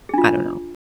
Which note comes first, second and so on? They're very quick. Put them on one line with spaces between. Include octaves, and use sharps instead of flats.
G#4 D4 F4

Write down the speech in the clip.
I don't know,